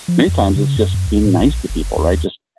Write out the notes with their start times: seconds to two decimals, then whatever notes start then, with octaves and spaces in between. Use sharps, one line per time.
0.08 F3
0.28 F2
0.56 C#3
0.76 F#2
0.94 F#2
1.07 C#2
1.26 A2
1.40 A#1
1.70 F#1
1.97 D#2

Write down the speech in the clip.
many times it's just being nice to people, right? Just